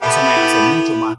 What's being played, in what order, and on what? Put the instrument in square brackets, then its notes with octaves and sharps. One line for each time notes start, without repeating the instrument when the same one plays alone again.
[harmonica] B3 G4 A4 [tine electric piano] E5 B5
[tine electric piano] E4